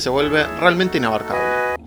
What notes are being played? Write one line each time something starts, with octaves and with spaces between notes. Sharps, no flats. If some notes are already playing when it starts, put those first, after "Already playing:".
E4 G#4 C#5 E5 A5
A3 D#4 F#4 A4
F#4 B4 D#5 G#5